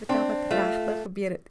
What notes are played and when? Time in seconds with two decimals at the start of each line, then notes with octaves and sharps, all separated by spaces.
0.09 C4 D4
0.51 A3 F4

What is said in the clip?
vertel wat regtig gebeur het.